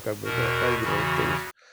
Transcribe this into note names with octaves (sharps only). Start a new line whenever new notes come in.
E2 B2 F#4 A#4
E2 C#3 E3 F#4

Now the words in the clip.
как бы играл, поигрывал в теннис,